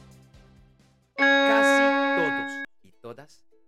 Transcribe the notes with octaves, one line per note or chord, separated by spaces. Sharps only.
C#4 C#5 G#6 C#7